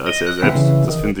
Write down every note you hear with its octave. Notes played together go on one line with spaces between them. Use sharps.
D#5
F#6
C3 E3 B3 C4
C#3 E3
D#3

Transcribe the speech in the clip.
als er selbst. Das finde